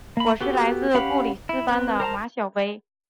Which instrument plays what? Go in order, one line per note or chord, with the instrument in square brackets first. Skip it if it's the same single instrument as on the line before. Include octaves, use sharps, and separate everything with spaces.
[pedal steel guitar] A#3 B5
B3 F#4 G4 A4
C#4 G4 F5 F#5 B5
E4
C4 B4
A#4 C5 A5 A#5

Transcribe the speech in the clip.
我是来自布里斯班的马小薇，